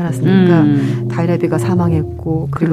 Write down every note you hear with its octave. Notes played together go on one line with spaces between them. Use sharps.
B2 C4
G#3
G#3
F4
C4
F4
A#2 F4
A2
G#2 F4
F#2
E2
C#3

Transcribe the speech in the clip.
않았습니까? 음. 다이레비가 사망했고 그리고